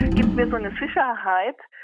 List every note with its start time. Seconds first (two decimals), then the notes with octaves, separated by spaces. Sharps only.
0.01 C4
0.06 E4
0.12 F#3
0.17 A3
0.22 D#4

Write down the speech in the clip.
gibt mir so eine Sicherheit,